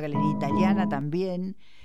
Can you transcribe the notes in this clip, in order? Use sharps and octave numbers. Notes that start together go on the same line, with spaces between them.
G#1 B5
G#2 E3 G#3 B5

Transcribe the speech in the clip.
galería italiana también,